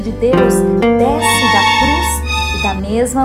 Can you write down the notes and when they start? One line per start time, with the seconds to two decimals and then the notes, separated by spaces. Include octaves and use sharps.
0.33 F3 G3
0.82 A#3
1.22 A5 A#5 C#6
2.28 A5 D#6